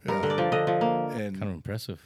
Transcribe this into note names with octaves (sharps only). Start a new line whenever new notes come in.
G2 A#4
D3
D5
F3
D3 D#5
F3
A#3